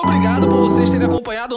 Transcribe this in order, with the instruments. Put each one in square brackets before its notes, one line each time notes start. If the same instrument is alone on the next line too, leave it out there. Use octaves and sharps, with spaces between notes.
[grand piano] F#2 B5
E3 G3
F#2
E3